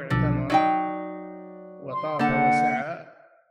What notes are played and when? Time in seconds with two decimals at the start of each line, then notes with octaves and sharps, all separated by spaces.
0.10 B1 B2 D3 F3
0.50 F#3 D#4 D5 G5
1.92 C6
2.19 D3 A#3 F#5 A5 G6